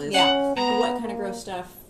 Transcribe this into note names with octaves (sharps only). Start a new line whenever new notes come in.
C#4 F#5
B3 A#5
A#3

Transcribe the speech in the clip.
Is Yeah. what kind of gross stuff